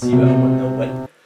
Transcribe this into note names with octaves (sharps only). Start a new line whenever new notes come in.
B2
C3